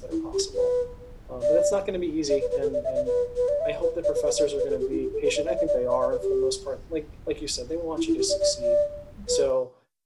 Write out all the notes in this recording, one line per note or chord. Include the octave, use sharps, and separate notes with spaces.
E4
G4
B4
D5
D5
B4
B4
A4
D5
E5
D5
B4
B4
D5
E5
B4
D5
B4
B4
D5
B4
A4
G4
E4
G4
A4
B4
D5
E5
D5
D5
D5
D5
B4
G4
E4
E4
G4
D5
D5
D5
B4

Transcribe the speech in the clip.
that are possible. Um, but that's not going to be easy and and i hope that professors are going to be patient. I think they are and for the most part. Like like you said they want you to succeed. Mm-hmm. so